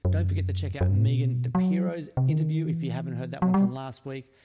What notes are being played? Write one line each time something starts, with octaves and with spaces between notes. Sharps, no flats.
F#2
F#2
G2
A2
B2
F#3
C3
D#3
E3
F#3
G3